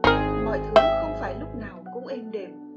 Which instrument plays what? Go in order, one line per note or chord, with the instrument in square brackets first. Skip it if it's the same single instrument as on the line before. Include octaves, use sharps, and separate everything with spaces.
[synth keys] G#1 C4 G#4 [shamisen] D#4 A#4
[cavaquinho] E5 [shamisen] G5